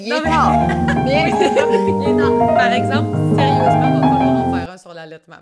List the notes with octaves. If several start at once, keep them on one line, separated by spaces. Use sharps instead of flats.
D#2 G5
D#2 G#5
F5
F3 G5
D#2
C#3 G5
G#3 G5
G#3 G#5
G5
G#3
A#4
G3
G2
G1 G#4
G1 A#4
A#1 F5
D#5
G3 F5
G#2
G#2
D#3
G#2
G#5
A#1 G5
G#5
D#3 F5
G5
C3 G5
F2 G#5
C3 G5
F2